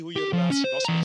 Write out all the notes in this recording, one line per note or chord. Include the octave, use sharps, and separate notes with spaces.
G4
F3
C#4
C5
E3 A#5